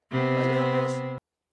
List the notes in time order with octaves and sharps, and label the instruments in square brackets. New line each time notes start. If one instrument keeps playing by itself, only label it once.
[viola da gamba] C3 B3 C4